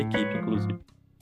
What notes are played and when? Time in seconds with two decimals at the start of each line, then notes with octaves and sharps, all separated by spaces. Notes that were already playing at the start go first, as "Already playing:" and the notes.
Already playing: A2
0.14 G#3 B4 C#5
0.35 F3
0.54 G#2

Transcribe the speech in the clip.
equipe, inclusive.